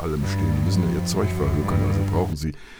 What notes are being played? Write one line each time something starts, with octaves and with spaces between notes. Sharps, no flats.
G2
F2
F#2
G2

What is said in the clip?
allem stehen, die müssen ja ihr Zeug verhökern, also brauchen sie